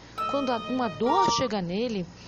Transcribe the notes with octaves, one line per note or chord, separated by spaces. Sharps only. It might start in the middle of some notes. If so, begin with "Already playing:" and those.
A2 D#5 E6
A#4 A#5 D6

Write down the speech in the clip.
Quando uma dor chega nele